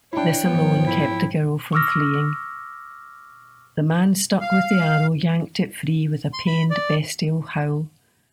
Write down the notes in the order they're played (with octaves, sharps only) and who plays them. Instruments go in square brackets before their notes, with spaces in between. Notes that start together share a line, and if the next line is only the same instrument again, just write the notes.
[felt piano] D4 E4 [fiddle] C#5 G5
[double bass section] G#2 F3 [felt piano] B3
[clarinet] E4
[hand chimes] C#6 D6 E6 F6 A#6
[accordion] F5
[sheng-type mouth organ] C6
B5
D5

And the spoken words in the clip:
This alone kept the girl from fleeing. The man stuck with the arrow yanked it free with a pained, bestial howl.